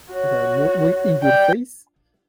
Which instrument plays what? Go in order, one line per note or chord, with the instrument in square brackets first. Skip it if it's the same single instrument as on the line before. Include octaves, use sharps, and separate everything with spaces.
[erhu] F#4 [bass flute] C#5
[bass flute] D5 [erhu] G5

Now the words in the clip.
o sea, muy, muy in your face.